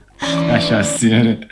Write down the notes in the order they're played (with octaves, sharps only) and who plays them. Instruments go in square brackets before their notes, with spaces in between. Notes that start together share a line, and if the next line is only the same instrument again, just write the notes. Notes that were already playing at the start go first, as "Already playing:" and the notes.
[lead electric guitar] D2 [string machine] E3 [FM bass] C#4 [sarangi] D5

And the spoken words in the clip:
Cachaceira.